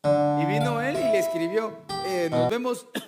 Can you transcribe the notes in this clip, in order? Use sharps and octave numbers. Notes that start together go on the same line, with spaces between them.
D3
F5
E4
G4
B2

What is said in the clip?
Y vino él y le escribió, eh, nos vemos,